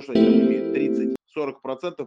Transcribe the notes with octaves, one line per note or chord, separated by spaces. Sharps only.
F3 A3 A#3 C4 E4 G4